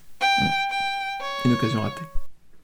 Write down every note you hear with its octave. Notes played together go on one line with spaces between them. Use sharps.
G5
G5
C#5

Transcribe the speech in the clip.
hmm, une occasion ratée.